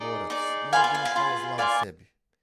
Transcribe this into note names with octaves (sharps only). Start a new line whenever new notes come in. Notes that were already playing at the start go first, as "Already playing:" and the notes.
Already playing: D#4 G#4 D5 D#5
D#4 G#4 D5
F4 G#4 B4 F5 G#5
F5 G#5
F5
F5 G#5
F4 G#4 B4
F4 B4 D5 F5 G#5